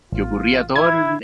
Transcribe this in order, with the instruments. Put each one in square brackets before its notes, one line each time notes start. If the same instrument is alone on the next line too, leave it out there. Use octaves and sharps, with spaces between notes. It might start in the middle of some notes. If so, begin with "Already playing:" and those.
[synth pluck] A1 [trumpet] F4
[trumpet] E4 [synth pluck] G#6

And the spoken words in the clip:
que ocurría todo en,